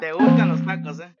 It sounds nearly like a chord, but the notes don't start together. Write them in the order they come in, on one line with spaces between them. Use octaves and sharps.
C4 A#3 E3